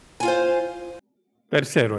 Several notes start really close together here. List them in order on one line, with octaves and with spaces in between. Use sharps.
G#5 F4 F5 C5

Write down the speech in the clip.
Tercero,